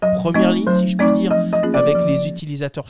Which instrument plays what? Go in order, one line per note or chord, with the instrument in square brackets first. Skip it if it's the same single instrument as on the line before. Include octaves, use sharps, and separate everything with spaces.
[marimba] F#3 [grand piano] D#5
[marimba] A3 C4 D#4 [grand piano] D#5
[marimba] F#3 [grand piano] C5
[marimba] A3 C4 D#4 [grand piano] D5
[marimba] F3 [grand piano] D#5
[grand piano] D#5
[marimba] A#3 C#4 F4 G#4
[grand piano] D5
[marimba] F3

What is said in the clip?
première ligne, si je puis dire, avec les utilisateurs